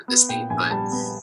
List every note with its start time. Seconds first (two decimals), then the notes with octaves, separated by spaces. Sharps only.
0.08 B3
0.29 A#2 G5
0.50 A#1 G#5
0.71 G3 A5
0.92 B3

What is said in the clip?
at this meet, but